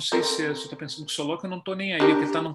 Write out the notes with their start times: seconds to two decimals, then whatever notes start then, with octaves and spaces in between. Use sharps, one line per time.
0.12 C4 A4 A#4
2.00 D4 G4 A#4